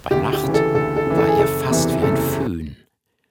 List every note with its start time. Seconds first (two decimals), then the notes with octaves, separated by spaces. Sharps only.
0.11 D2 G4
0.33 G4
0.44 C#3 E3
0.54 A4
0.75 D2 A4
0.96 A4
1.07 C#3 E3
1.17 A4
1.28 G#4
1.39 F#1 A4
1.70 E2 C3 E3
2.02 F#1 A4